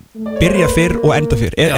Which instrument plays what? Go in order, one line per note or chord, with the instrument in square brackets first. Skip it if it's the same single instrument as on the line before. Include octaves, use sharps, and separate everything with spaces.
[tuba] A3
[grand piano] D5
C#5
C5
[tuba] A#3 [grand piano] B4
[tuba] A#3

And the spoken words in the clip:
byrja fyrr og enda fyrr, er, Já.